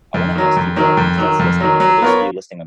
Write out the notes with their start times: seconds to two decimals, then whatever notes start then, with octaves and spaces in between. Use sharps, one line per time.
0.14 F2
0.36 D#3 F#3
0.56 F2
0.76 D#3 F#3
0.97 F2
1.18 D#3 F#3
1.39 F2
1.60 D#3 F#3
1.80 F#3
2.02 B3 F4 A#4 C#5